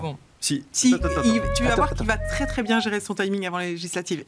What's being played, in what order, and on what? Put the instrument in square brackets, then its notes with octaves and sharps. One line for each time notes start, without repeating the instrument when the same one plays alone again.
[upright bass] D2 [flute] C#5
[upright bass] E1 F2
[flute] D#5
F#5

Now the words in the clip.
bon. Si, Si, attends, attends, il- attends. tu vas Attends, voir qu'il va très très bien gérer son timing avant les législatives.